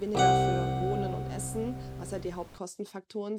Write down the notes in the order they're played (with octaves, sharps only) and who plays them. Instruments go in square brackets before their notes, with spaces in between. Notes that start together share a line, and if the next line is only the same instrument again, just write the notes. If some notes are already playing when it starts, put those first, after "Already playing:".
[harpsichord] C2 G4 F#5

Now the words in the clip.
weniger für Wohnen und Essen, was ja die Hauptkostenfaktoren